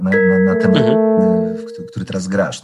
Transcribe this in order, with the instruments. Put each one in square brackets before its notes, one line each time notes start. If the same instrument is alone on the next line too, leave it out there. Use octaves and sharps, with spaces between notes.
[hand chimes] A#4 G#6 B6
[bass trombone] A3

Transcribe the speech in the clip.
na, na temat, mhm. który teraz grasz.